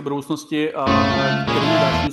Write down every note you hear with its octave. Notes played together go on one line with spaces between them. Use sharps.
B1 F#2 A2 A3 C4 C#4 D#6
C#2 F4
A#2 G#3 C#4 G#4 B5
E3 A3 D4 F4 C6
E2